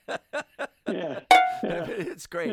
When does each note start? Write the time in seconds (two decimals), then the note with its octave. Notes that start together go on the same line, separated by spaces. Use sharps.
1.31 F5 F#5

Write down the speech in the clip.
yeah. Yeah. it's great.